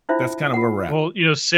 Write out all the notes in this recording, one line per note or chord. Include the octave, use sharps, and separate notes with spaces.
D4 E4 F4 C5 E5
F4 F#5